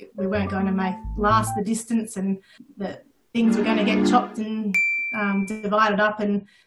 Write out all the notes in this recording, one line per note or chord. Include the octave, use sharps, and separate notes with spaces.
C#5
F#2
D6
A3
A3
A5
G#1
A#3
A2
G5
G3 A#3 D4 F4 G#4
D7